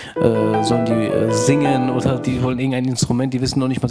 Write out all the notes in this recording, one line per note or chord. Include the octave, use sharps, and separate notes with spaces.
E3 B4
B4
E3
G5
E3
E5
E3 D5
C#5
E3
B4
B3
B4
D4 G5
E3
D4